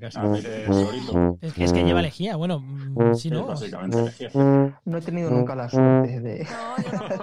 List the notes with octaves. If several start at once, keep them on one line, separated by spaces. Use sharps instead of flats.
G#2
G2
F2
F2
A#2
A#2
C#3
B2
C3